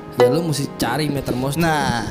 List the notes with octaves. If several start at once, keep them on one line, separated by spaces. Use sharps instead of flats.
B3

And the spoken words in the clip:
Ya lu mesti cari Metermos Nah.